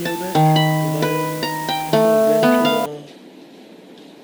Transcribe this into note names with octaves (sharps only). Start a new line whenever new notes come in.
A5
D#3
B5
B4
A#5
G5
A3
B3
F5